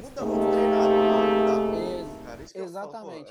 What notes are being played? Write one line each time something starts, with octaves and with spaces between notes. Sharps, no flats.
C3 A3 A#3 D#4 G4 G#4